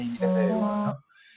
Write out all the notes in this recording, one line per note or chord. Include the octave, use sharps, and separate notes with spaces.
F#3
A3
G#3